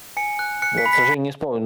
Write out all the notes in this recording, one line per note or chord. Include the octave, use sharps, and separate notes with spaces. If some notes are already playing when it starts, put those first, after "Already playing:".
G#5 C#7
F#6
F#6 C#7
B6
B5
B6